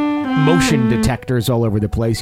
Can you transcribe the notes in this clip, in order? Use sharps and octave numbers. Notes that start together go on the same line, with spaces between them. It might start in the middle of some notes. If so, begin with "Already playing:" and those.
Already playing: D4
C4
A3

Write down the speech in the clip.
motion detectors all over the place.